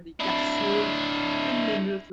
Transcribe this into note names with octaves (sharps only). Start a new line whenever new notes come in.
D4 E4